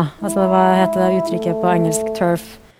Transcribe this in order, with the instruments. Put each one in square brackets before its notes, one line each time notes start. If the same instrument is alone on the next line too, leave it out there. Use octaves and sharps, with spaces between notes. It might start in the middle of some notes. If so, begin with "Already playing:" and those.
[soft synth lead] G#3 [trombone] E4
[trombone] A3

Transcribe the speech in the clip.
Da. Altså, hva heter det uttrykket på engelsk? Turf?